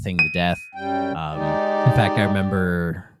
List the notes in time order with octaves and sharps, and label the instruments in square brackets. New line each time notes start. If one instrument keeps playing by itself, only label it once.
[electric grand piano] D#7
[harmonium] F#2 G3 G5
[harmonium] G#3 D#4 [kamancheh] G4 D5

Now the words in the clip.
thing to death. Um, in fact, I remember